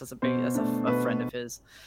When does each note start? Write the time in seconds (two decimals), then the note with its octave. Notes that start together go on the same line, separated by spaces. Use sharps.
0.22 B2 C5
0.55 A3 D4
0.87 B2 B4